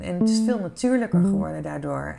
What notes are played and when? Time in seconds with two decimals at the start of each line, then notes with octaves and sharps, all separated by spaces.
0.21 A3
1.13 F3
1.24 G3